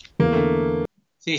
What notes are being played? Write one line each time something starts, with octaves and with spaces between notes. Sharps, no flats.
E2 A#3
D3 A3